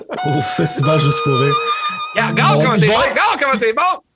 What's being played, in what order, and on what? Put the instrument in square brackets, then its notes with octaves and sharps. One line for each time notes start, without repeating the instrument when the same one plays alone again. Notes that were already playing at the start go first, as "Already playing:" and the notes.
[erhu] F#5
[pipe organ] A#4 [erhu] D#6
[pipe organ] D3 A3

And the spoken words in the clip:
au festival juste pour rire. Regarde, comment c'est bon, regarde comment c'est bon!